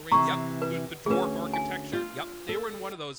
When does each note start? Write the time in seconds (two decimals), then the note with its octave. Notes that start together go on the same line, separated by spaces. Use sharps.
0.12 C3 E3 A#5 C#6
0.62 B4
1.06 D2 C#4 G#4 B4
1.53 G#5
1.93 F4
2.49 A4